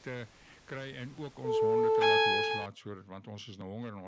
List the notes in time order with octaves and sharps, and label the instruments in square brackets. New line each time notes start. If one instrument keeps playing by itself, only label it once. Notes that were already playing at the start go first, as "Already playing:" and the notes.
[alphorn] A4
[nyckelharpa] G#5